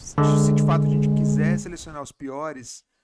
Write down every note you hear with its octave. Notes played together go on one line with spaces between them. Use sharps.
D3 G#3